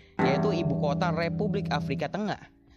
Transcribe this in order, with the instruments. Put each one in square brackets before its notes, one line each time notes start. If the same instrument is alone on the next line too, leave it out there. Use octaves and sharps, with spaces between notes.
[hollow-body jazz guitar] E2 G2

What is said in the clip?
yaitu ibu kota Republik Afrika Tengah.